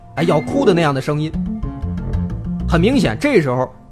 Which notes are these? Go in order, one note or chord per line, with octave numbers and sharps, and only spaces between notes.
B3 C7
D#2 F#4
F#3
A3
C#3
F2
F1
F2
A1
F3
B1
A#2
A#3
D#3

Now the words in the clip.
哎要哭的那样的声音。很明显，这时候